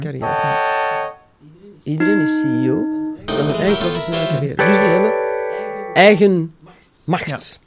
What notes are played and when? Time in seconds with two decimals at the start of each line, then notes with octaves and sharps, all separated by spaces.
0.22 A4 C#5 D#5 F#5 G5 A5
2.00 D#4
3.28 C2 A2 D#4 F#5 G5 D#6
3.50 E3 G#3
3.67 F#3 E4 G4 A#4 G5 C#6
3.81 B3 F4 A4 C#5 G5
3.95 A#4 E5 A#5 B5
4.12 E4 F4 G4 C5 C#5 E5
4.59 G4 A4 B4 C#5 D5